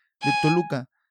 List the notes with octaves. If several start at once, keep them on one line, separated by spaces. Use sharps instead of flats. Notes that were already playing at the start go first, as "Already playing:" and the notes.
G#5